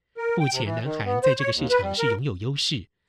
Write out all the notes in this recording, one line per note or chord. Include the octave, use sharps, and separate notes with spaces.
A#4
G5
C3
E3
D#3
B3
C5
C#5
D#2
B4
G3
A#4